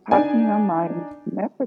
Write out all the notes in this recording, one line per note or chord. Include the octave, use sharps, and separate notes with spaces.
D4 D#4 D5 G#5